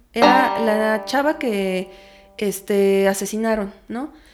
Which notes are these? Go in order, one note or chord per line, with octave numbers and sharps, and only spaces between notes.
G3 D4 A#5